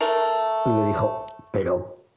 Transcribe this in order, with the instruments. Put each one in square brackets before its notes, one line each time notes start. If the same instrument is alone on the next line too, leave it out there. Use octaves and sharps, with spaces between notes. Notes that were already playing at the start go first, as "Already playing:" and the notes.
[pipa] A3 A#4